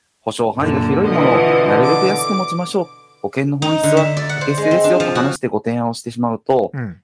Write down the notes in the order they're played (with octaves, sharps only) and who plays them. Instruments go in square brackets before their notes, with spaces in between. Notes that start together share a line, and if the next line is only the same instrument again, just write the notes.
[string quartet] F#2 A#2 D3
[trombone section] B2 D3 [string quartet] E3 F3 D#5
[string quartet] D6
[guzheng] D#4
D3
E5
D5
F#5
C5
G#3
C4
D4
F3
F#4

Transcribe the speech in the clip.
保証範囲が広いものをなるべく安く持ちましょう。保険の本質は掛け捨てですよと話してご提案をしてしまうと、うん。